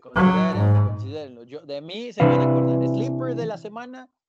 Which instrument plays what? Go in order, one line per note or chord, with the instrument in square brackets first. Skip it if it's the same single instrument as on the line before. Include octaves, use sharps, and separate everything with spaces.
[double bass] F#3
G#2
[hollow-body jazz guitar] C3 E3 D4 B4 F5